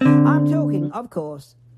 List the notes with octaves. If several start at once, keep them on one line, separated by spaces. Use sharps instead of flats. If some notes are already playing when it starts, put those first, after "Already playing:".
D3 C4